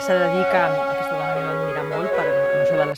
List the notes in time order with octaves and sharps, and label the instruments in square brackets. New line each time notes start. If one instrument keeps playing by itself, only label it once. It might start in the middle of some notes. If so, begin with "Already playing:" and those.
Already playing: [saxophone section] C#4
[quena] G#5
F#5
E5
G#5
F#5
G#5
F#5
G#5
F#5
[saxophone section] C#4 [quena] G#4
[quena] B4
G#4
B4
[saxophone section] G#3 [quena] E5
[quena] C#5
[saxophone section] F#3 [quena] B4
[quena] C#5
[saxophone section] C#3
B2
G#2